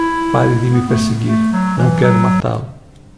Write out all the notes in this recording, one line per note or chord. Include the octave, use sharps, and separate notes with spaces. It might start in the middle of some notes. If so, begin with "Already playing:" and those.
Already playing: E4
B3
A3
A3
F#3
E3
F#3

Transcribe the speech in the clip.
Pare de me perseguir não quero matá-lo.